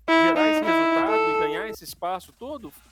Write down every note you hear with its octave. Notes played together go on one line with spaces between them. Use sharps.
E4
D#4
E4
A4